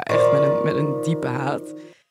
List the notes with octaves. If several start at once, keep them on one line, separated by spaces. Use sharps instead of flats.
D#3 F3 D5